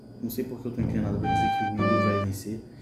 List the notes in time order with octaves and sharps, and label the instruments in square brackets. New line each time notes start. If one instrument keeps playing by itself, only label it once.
[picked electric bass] E1 A1
[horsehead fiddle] G5
[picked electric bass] G#2 F#3 [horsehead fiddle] D5